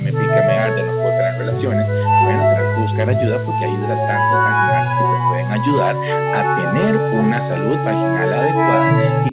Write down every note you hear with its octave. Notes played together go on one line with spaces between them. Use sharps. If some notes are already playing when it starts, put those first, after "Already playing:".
Already playing: B2 D3
A4
E5
B2 C#5
A4
A4
E5
C#5
A4
G#2 F#4
E5
B4
A5
F#4
E5
B4
A5
F#4
A2 E5
B4
A5
F#4
G#5
C#5
B5
F#4
G#5
B2 C#5
B5
F#4
G#5
C#5
B5
C#3 F#4
D5
A4
G#5
F#4
D5
B2
C#3 A4
G#5
F#4
D5
A4
G#5
E4
C#5
A4
G#5
E4
C#5
B2 D3 A4
G#5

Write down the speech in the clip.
me pica, me arde, no puedo tener relaciones, bueno, tenés que buscar ayuda porque hay hidratantes vaginales que te pueden ayudar a tener una salud vaginal adecuada y